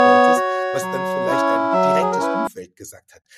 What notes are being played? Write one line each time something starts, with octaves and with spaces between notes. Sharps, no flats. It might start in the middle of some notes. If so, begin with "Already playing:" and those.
Already playing: B3 C#5
F#4
F#3
C#4 E4
F#3 E5
G#4
A#4
C#4 E4 B4